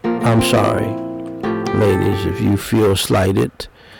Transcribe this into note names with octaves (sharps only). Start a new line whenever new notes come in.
A#2 F3 A#3
A#3
C4
E4
A2 F3 G4
G4
A4
G4